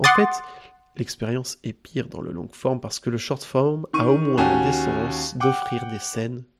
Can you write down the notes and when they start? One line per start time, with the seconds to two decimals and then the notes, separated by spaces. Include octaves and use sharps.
0.04 F#5 C6 D6 D#6 A6
3.93 D#3 C#6 D#7
4.38 D#2 C#4 F#4 G4 G#5 A5
5.40 F#5 G5 D6